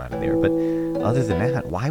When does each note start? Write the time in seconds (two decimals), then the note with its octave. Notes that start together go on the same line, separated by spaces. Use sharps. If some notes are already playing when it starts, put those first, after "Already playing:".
0.11 A2 E3
0.95 C#4
1.00 B3
1.30 B3 E4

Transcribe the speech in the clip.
out of there, but other than that, why